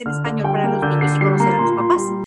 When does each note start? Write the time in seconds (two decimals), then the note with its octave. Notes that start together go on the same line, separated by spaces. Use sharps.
0.06 D3 F6
0.25 D3
0.44 G3 G5
0.64 A#3
0.82 D3 G6
1.01 D3 C7
1.21 G3 C7
1.40 A#3 A#5
1.58 A#2 C6
1.78 A#2
1.96 G3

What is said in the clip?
en español para los niños y conocer a los papás.